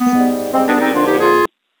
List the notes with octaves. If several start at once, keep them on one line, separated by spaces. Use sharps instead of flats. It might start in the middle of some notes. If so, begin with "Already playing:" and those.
Already playing: B3
G#2 G3
G#2 G3 G#3 C4
B3 D4
C4 D#4
F2 D3 F3 D4 F4
D#4 G4
F4 G#4